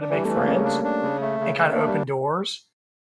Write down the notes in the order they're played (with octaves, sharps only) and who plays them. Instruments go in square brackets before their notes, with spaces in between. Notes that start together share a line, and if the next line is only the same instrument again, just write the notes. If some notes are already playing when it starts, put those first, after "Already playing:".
Already playing: [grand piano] D4
[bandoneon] E3 [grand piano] G3
[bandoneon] E3 [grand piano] A3
[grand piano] A#3
[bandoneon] C#3 [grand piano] C#4
[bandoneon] D4
D4
C#3
A3
C#3
A3
[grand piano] A#3 [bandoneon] D4
[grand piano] G3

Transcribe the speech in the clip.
to make friends and kind of open doors.